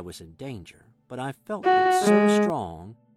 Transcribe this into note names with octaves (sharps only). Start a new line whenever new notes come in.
F#4
G#3